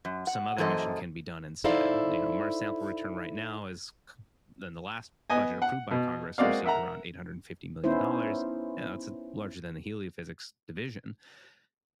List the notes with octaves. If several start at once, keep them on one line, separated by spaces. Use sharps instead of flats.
F#2
F#5
F#2 E3 A#3 A4 C5 D#5
D#4 E4 A4 C5 D5 F5
B3 D#5 G#5
F#5
B2
G#3 A#3 C4 F#4 D5 F5
A#4 E5 F#5 A#5
B3 C#4 D#4 E4 C5